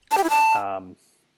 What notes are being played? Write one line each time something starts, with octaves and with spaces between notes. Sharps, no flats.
A5
G4
E4
A5